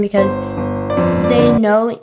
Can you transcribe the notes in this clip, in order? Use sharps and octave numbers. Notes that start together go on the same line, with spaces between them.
G1 C5
G1
D5
F2 C5
D5
D3 D5